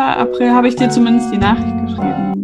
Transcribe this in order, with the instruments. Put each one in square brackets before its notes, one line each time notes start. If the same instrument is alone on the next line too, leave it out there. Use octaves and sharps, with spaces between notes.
[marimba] F#4 B4 D#5
[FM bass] D3 [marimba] A3 F#4 G6 [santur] F#5 A#5
[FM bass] A#3 [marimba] D#4 A#4
[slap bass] F#2 F#3 A3
[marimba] D#3 C#4 A#5 [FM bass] G3 [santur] C4 F5 F#5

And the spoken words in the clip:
April habe ich dir zumindest die Nachricht geschrieben.